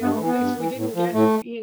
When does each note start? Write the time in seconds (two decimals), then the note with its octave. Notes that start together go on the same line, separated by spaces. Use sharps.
0.01 G2 B3
0.13 A3
0.20 E3
0.26 B3
0.39 G2
0.58 E3
0.76 A2
0.95 F3
1.13 A2 A3